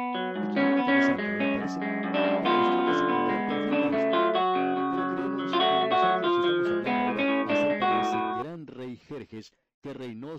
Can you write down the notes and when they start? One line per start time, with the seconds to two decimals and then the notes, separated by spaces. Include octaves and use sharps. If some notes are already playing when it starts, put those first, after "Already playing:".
Already playing: B3
0.15 F#3
0.36 G#2
0.56 B3 C#4
0.77 B3
0.88 C#4
0.98 F#3
1.18 G#3
1.39 F#2 C#4
1.61 F#2
1.82 G#3
2.04 F#2
2.14 D4
2.24 G#3
2.45 B3 F4
2.66 F#2
2.87 D3
3.09 B3
3.29 G#3
3.50 D3
3.71 C#3 D4
3.93 A3
4.13 F#3 F4
4.35 F#3 F#4
4.55 C#3
4.77 C#3
4.98 F#3
5.18 C#3
5.39 F#3
5.53 F4
5.60 A3 F#4
5.81 A3
5.92 F#4
6.02 F#3
6.24 F3 F4
6.44 F3
6.65 G#3
6.86 G#3 B3
7.07 A2
7.19 C#4
7.28 A2
7.49 G#3 D4
7.70 G#3
7.82 F#4
7.91 A2
8.13 A2